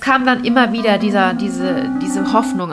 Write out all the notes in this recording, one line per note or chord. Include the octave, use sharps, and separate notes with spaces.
B3
A#3
A3
B3
A#3
C4
C4
C#4
D4
C#4
C4
C#4
C4